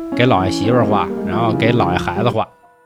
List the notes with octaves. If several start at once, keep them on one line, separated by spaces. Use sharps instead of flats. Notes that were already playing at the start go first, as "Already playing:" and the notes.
Already playing: E4
C#4
E3
C4
A#3
G#3
G3
A#3
G#3
G3
F3
E3
C#3
C#3
F3
F3
G3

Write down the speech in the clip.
给老爷媳妇画，然后给老爷孩子画，